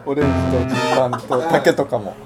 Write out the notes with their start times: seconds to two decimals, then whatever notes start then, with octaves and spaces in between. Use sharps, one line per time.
0.21 F2 C3
0.74 A#4 D#5 A5